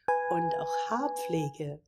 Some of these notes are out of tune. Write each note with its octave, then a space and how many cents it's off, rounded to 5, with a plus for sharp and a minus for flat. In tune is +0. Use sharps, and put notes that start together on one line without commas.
B4 +5 G#5 -5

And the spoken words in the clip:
und auch Haarpflege.